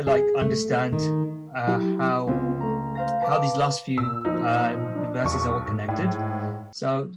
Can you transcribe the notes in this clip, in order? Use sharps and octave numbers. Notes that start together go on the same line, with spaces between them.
G#4
A3
D#3
F#3 E4 G4
C#2 B3 C4 F4
A3 A#5
C5 F5 A#6
B4 A5 A#5 D6
A#2 E6
F3 D#4
D4
B1 E2 C#6
G#2
A2